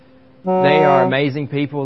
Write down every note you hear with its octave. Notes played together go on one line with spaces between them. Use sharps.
F#3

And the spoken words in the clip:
They are amazing people.